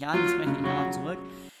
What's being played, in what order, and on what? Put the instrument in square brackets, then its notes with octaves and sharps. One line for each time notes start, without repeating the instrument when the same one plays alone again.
[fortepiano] F#3 [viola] F4
[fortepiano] C#3
[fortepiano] C#3 [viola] F#3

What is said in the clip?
Jahren, das rechne ich einfach zurück,